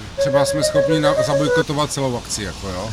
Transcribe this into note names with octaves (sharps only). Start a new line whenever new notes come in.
C#5
C#5
C#5
D#5
C#5
B4
C#5
D#5
C#5
B4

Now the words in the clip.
třeba jsme schopni na, zabojkotovat celou akci, jako jo.